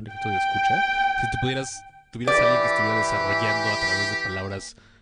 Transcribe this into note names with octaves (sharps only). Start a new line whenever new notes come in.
G5
E3 G4 D5